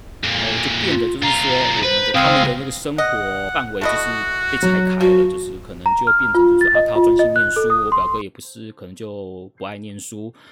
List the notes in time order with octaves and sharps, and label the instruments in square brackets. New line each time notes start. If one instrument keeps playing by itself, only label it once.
[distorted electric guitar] F2 A#2
[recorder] F4
[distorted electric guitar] B1 F4 [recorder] A#5
[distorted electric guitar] B4 [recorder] C5
[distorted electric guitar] C#3 G#3 [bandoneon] C4 F5 D#6
[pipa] D#5 [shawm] F#5
[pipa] A3 E4 D#5 [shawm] F#4
[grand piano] F#3
[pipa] F3 [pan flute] F#4
[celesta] A#5
F6
F4
A6
D#5
F4
D#5
F#6
A4
D#6
C6